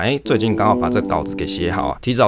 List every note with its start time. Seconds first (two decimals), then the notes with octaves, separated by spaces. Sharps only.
0.25 A2
0.64 B2
1.02 G2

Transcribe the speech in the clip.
哎，最近刚好把这稿子给写好啊，提早。